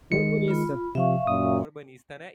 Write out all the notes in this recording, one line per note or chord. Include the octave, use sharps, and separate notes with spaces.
D#3 G#3 C#7
F4 B5
C3 F3 E5 F5 C#6
F#2 A#2 D#6